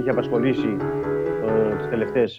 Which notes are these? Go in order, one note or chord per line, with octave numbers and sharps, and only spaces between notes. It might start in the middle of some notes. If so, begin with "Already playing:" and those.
Already playing: D4 F#4
C#3 E4 G#4
E3 D4 F#4
C#3 D4 F#4
D2 E4 G#4
D2 G#4 B4
E3 G#4 B4
D2 F#4 A4
D2 F#4 A4
G#3
G#4 B4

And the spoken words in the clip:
έχει απασχολήσει το, τις τελευταίες